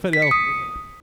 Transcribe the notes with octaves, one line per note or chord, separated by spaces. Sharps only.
B6
C#7
D#6